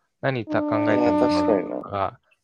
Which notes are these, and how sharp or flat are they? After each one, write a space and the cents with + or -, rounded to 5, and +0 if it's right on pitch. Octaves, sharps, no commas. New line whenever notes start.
D4 +25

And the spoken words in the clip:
何た考えてるんだろうかにな